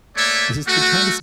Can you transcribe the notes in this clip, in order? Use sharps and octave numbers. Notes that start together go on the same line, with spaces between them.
A3 A#3 C#5 D5 E5
A3 F#4